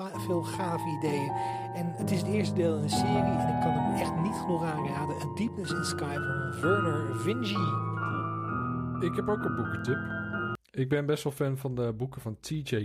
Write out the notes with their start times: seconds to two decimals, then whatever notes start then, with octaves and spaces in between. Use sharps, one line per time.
0.13 A2 E3 G3 A#5 C6
0.53 A5
0.60 G#5 A#5
1.07 A#2 F#3 A5
1.19 A#5
1.29 G5 A5
1.99 G#2 D#3 G3
2.92 E2 B2 G3 F#5 G#5
3.15 D5 E5
3.39 F#5 G#5
3.61 F#5 G#5
3.78 A#5
3.85 G2 E3 G3 G5 A5
4.04 C6
4.18 B5
4.31 G#5 A#5
4.77 F#2 D3 F3 A#5 C6
5.64 F#6
5.70 F#2 D3 F3 D#6 F6
6.16 E6 F#6
6.63 A2 F3 D#6 F6
7.55 A2 E3 G3 C#6 D#6
7.97 F6
8.01 D6 E6
8.44 E6
8.48 E2 B2 G3 D#6 F6
8.95 D6 E6
9.30 F#6
9.40 G#2 E3 G3 D#6 F6
9.64 F6 G6
9.87 F6 G6
10.10 F6 G6
10.33 A#2 G3 D#6 F6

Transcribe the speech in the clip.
veel gave ideeën. En het is het eerste deel in een serie en ik kan hem echt niet genoeg aanraden. A Deepness in Sky van Werner Vinci. Cool. Ik heb ook een boekentip. Ik ben best wel fan van de boeken van T.J.